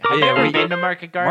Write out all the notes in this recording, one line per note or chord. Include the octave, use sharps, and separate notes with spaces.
A#4 D6
C#5 F5 C6
A#3 F4 G#4 A4 F5
D#4 F4 A4 C#5
C5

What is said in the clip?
Have you ever we- been to Market Garden?